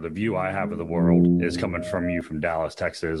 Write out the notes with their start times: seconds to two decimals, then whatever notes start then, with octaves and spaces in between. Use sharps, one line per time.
0.24 D3
0.59 G#3
0.89 F2
1.38 A1
1.77 D#5